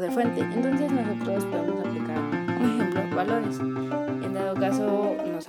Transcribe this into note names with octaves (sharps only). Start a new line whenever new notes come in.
C4
F3
F3
C4
F3
A#2
A#2
A#2
G3
D4
G3
A#2
A#2
D3
F3
F3
D3
F3
F3
D3
D3
C3
C3
C3
D4
C3
C3
G3
C3
C4
G3
D#4
D#4